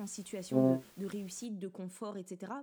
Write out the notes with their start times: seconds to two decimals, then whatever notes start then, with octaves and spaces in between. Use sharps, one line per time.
0.52 C3